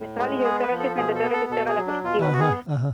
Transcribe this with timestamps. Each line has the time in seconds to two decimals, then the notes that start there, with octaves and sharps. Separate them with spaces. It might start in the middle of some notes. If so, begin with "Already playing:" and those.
Already playing: A2
0.17 G#3
0.43 B3 G#4
0.62 B4
0.71 F3
0.80 A4
0.97 B2 G#4
1.15 A4
1.24 B3
1.33 A4
1.50 B2 A4
1.68 G#4
1.77 F#3
1.87 D4
2.03 B2 F4
2.21 B4
2.31 B3 F#4
2.40 G#4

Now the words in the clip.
ניטרליות הרשת מדברת יותר על התשתיות. אהה, אהה.